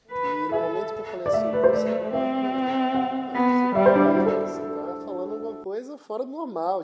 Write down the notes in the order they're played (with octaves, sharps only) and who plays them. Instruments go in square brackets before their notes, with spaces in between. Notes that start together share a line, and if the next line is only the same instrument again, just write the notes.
[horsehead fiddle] B4
[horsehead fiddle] A4 [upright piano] E5
[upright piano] D5
[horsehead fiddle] A3 [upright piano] E5
[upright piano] B4
C5
[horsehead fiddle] A3 [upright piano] D5
[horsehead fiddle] C4 [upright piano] E5
[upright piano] F#5
[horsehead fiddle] B3
[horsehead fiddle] G3 [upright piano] E5
[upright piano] C5
D4
E4
F#4
A4